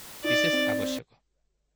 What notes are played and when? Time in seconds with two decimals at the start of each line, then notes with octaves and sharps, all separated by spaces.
0.24 D#4 D5
0.53 C4
0.82 C4